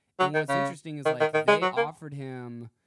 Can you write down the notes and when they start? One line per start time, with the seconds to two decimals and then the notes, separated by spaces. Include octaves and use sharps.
0.19 F#3
0.34 D#3
0.49 C#3
1.05 D#3
1.20 D#3
1.34 D#3
1.48 G#3
1.62 F#3
1.77 A#3